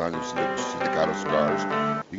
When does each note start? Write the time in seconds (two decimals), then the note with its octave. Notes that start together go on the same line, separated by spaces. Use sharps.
0.13 B2
0.36 G3 C4
0.58 B2
0.80 G3 C4
1.03 G2
1.26 D3 A3
1.48 G2
1.70 D3 A3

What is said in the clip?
on of Sindicato Cigars, you